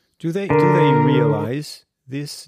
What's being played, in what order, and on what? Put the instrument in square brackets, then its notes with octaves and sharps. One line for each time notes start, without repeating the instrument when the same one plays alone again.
[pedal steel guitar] D3 [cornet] A#4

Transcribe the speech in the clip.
Do they do they realize this?